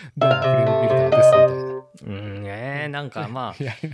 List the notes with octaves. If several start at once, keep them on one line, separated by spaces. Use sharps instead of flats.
C3 E5
F5
C3 E5
A3
C3
C3 D#5
C3 D#5